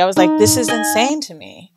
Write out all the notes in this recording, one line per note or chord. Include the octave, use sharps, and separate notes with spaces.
D#4
D#5 G#5